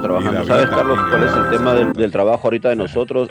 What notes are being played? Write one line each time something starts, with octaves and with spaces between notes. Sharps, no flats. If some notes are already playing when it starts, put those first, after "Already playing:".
Already playing: C2 C3 E3 A3 C4 E6
G2 E3 C4 E6
G6
C6
D6
E6
E1 E2 E3 G3 C4 G6
G6
E6
C3 A3 C4